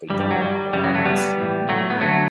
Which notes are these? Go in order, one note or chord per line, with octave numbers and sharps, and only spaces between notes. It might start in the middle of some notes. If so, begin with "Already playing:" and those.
G2 E3 G3
G3
F#3
G3
F#2 C#3 E3 G3
F#3
F#3 A3
G3 B3
A2 E3
F#3 A3
B3
D3 F#3 A3